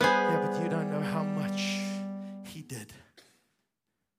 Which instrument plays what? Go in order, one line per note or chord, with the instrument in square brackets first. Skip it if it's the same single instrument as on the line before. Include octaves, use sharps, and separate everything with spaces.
[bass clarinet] G3 [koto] B3 G#4 [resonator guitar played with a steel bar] B4 C5